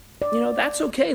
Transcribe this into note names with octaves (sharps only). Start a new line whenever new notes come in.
D5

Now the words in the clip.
you know that's okay.